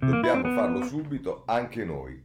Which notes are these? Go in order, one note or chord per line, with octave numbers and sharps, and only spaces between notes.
C3
A#3
E4
C4
B3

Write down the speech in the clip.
Dobbiamo farlo subito anche noi.